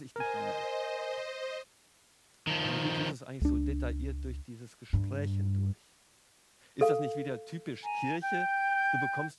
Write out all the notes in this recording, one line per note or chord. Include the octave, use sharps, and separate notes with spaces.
A#4 C5 D#5 G#5
D#3 F3
C#2 D4
G2
A4 F5
G#5 A#5
G5 G6